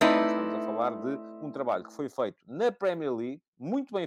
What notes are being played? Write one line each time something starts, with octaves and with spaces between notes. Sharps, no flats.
A3 C4 D#4 E4 B4 D5